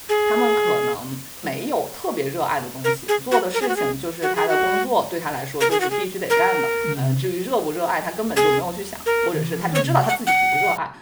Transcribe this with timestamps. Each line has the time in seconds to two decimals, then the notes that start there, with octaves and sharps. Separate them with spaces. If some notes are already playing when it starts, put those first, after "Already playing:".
0.09 G#4
2.84 A#4
3.08 G#4
3.31 F#4
3.54 A#4
3.61 G#4
3.69 F#4
3.76 G#4
4.22 F#4
4.36 G#4
4.49 F#4
5.61 A#4
5.71 G#4
5.80 F#4
5.90 G#4
6.30 A#4
8.37 G#4
9.06 A#4
9.75 C#5
10.09 F#5
10.27 F#5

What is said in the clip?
他们可能没有特别热爱的东西，做的事情就是他的工作，对他来说就是必须得干的。嗯，至于热不热爱，他根本就没有去想，或者是他就知道他自己不热爱。